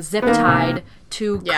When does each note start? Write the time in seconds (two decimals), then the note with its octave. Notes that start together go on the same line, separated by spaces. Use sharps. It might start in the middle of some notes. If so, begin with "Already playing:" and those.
0.22 B3
0.27 D#3 A#3
0.47 C3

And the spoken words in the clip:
zip tied to Yeah.